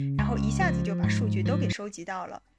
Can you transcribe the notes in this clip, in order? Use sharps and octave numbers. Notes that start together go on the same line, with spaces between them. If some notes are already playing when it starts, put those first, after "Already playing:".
Already playing: C#3
C#2
F3
G#2
F3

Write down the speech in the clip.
然后一下子就把数据都给收集到了。